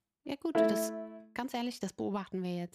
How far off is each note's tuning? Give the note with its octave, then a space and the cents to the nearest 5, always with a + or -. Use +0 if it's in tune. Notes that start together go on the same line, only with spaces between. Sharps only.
A3 -15 E4 +0